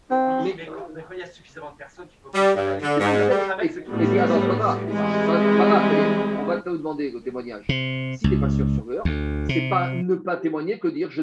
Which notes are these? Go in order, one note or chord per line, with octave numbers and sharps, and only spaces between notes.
C4
G3
G2
D3
G#2
G3
A2 G3 A3 B3
E3 G3 G#3 C4 E4
C3
C#2
D2
C3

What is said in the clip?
Oui, Mais- mais, quand, mais quand il y a suffisamment de personnes, tu n'es pas obligé d'aller. T'es pas obligé d'aller. Le Et, et puis, attends, c'est pas grave. il. C'est pas grave, Daniel. On va te demander le témoignage. Si tu n'es pas sûr sur l'heure, c'est pas ne pas témoigner que dire je